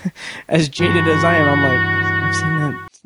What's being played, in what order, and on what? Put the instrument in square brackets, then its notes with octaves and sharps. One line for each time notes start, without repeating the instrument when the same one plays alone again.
[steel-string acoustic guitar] D2 G2 E3 [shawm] F#4